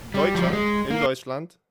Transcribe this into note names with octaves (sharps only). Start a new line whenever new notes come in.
G3
F3
G3
G#3
A#3